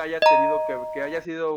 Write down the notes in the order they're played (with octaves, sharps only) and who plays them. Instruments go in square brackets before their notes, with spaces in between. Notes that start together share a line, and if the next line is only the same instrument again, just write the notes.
[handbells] D#5 A#5